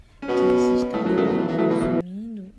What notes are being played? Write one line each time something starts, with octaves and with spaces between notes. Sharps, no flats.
C#4
B2 B3
A2 A3
F#2 F#3
F#2
A3
B2
E3
E3 F#3
A3
B2 E3
B2 E3